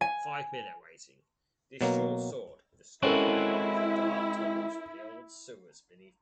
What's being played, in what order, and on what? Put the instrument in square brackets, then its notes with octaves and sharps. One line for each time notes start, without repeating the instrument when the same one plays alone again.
[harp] G#5
[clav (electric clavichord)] B2 F#3 A#3
[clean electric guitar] G#3 C4 F#4 [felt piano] C#4 A4 A#4 [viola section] E4